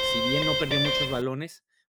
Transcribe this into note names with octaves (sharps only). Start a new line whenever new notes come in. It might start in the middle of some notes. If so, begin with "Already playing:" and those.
Already playing: C5
C5
D5
C5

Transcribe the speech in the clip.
si bien no perdió muchos balones,